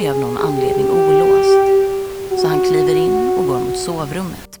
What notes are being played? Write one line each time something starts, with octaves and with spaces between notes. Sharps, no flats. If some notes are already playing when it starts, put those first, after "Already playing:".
Already playing: G#4
G4
F#4